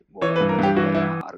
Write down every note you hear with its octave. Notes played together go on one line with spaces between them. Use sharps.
E3 C#5
B4
G2
A#4
G2 G4
E3 F#4
E3 E4